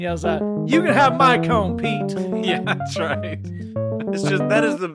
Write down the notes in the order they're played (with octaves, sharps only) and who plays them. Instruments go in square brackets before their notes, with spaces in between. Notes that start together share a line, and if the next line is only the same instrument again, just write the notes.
[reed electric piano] E2
G#3 F#4
G#3
D#3
G#3 C5
C3 D5
D#5
E3
E5
E3 F#5
E3
F2
A#3
D3 F5
G3
F#3
A3
F#3 F#5
C#3
G2 F5
G#3 D5
G2 D#5
G2
F3
A3
A2 C#5
A3
G3
D3
B3 D#5
D4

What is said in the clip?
yells out you can have my comb pete yeah, that's right. It's just that is the